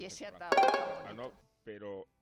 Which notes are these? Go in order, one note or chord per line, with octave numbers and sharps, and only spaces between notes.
C#5
G5
C5
G#5
C#5